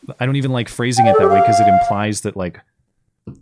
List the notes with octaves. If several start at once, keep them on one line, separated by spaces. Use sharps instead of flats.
G5
D5
A4
G4
F5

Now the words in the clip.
i don't even like phrasing it that way because it implies that like